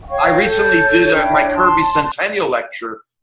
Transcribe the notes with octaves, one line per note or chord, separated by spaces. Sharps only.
C#5 F5 G5 C#6
A4 C#5 G6
D4 E4 C#5 G5
A5 C6